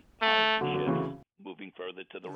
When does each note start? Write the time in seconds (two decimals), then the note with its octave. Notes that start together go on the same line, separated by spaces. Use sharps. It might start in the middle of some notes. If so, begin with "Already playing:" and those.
0.22 A3
0.61 D3 F#3
0.74 D3 F#3
0.87 C#3 E3